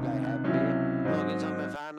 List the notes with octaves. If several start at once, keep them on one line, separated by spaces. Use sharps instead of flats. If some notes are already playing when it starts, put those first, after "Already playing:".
Already playing: C#2 C3 D#3
F#6
C#2 C3 F#3 C#4 E4
G#2 F#3 C4 D#4